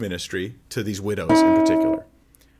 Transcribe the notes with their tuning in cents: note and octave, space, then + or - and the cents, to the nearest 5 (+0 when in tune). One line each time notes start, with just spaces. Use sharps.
C#4 +0 E4 -40